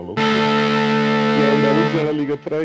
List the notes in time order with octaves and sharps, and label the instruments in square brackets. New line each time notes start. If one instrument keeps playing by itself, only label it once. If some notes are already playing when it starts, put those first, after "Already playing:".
[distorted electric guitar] D2 A4 [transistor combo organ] A3